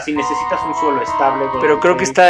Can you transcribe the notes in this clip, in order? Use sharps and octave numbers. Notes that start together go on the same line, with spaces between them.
B3 A#5 C6
C#6
A#5 C6
E4
B5 C#6
D#4 A#5 C6
B5 C#6
D#4 A#5 C6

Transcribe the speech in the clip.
si necesitas un suelo estable. Golden Pero creo que está